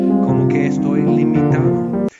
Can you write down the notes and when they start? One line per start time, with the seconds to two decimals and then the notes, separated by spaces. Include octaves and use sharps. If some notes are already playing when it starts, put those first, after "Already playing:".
Already playing: G3 C4 F4
0.10 G#3
0.29 C3
0.49 D3
0.77 D#3
0.97 D3
1.06 D#3 F3 A#3 F4 A#4
1.21 D#3
1.35 D3
1.50 C3
1.64 F3
1.93 G3